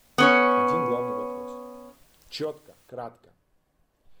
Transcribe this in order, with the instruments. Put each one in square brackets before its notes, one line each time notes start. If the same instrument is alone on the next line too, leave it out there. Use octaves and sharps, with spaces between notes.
[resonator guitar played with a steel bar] B3 C#4 C#5